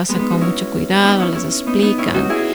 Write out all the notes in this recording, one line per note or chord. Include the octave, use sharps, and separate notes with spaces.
G#3 B3
B3 D#4
D#4 F#4
C#4 E4
B3 D#4
C#4 E4
C#4 E4
B3 D#4
B3 D#4
C#4 E4
D#4 F#4
E4 G#4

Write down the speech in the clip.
hacen con mucho cuidado, les explican,